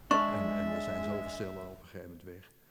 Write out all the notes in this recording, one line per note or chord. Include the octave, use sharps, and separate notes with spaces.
G#3 D4 B4 E5 C#6